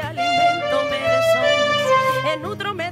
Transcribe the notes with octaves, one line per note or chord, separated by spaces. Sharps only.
F5
D5
E5
D5
C5